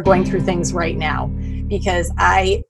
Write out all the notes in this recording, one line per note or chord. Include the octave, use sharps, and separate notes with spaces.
D1 G3 C4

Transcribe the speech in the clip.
going through things right now because I